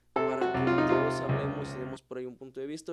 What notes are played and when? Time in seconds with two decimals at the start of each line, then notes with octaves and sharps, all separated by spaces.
0.16 C3 A4
0.41 F#4
0.54 C2
0.67 F4
0.78 D#4
0.89 C3 F4
1.29 C#2